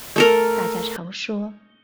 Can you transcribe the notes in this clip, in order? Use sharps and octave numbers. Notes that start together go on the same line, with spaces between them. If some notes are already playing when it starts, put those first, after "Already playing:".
A3 A4 A#4